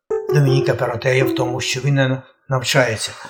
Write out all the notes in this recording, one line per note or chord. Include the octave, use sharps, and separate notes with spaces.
G4 A4
F#4 G#4
F4 G4
E4 F#4